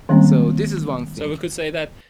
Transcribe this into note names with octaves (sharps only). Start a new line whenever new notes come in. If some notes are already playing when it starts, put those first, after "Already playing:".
D#3 G3 G#3 A#3 C4 C#4